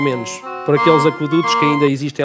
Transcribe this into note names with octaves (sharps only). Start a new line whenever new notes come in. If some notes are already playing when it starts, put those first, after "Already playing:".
Already playing: C6
F#3
C4 F#4
A#3 C6
F4
C#6
A#3 C6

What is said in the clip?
menos, por aqueles aquedutos que ainda existem